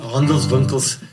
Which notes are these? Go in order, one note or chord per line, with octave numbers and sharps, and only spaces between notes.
G2 D3